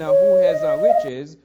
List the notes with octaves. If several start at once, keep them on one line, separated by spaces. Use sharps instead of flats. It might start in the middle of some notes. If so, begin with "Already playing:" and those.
C#5
D#5
F5
D#5